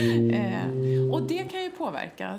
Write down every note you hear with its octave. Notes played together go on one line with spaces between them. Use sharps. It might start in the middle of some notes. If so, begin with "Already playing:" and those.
Already playing: A#2
C3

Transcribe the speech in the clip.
eh, och det kan ju påverka.